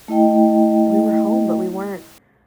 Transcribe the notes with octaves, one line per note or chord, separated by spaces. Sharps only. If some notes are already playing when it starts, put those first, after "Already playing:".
A3 E4 D#5 G5